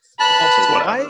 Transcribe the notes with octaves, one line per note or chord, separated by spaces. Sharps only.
B4 A5 B5 F#6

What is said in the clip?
Also, it's whatever.